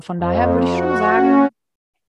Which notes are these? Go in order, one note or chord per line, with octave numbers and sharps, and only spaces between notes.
F2
F#4
C#4